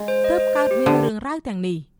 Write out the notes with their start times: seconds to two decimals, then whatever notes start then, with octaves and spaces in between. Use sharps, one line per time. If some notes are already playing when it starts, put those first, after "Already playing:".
Already playing: G#3
0.08 C5
0.24 D#5
0.40 C5
0.56 C5
0.71 G4
0.86 D3 G4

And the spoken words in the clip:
ទើបកើតមានរឿងរ៉ាវទាំងនេះ